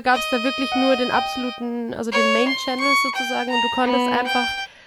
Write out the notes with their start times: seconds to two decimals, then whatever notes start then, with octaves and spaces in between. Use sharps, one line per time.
0.14 D#5
0.72 F#5
1.13 G5
2.12 C#5
2.48 C6
2.81 C#6
3.15 G5
3.50 A#5
3.85 B3
4.27 G5